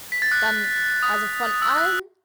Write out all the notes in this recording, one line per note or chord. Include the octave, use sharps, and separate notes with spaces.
B6
A6
F#6
D#6
E6
F#6